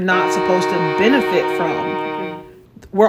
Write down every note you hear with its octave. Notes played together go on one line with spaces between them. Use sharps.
D#3 F#4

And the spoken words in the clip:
not supposed to benefit from. Agreed. We're